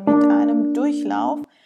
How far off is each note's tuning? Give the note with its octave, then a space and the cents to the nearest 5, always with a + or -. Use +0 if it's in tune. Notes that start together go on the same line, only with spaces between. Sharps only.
A#3 +0 D4 -5